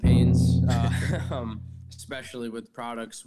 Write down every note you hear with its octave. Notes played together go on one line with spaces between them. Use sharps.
F2 B2